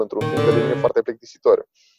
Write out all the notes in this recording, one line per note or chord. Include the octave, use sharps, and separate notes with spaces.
D#3
D3
C#3